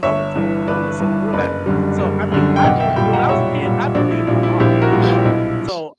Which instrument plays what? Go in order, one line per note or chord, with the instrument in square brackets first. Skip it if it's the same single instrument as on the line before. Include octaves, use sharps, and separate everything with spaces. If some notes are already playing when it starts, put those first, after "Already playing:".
[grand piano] G1 C#5 E5
G2 E3
G1 B4 D5
G2 E3
F#1 B4 D5
F#2 D3 G3
F#1
F#2 D3 G3
G5
B1 D5 F#5
E5 G5
A#2 G3 G5 B5
F#5 A#5
B1 C#5 E5
A#2 G3
A#1 D4 F#4
E4
A#2 D4
G3
E4
A#1 E4 G4
F#4 A#4
A#2 G3
E4 G4
B1 E4